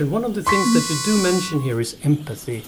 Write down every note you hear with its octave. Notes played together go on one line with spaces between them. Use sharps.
B4 C6 C#6 B6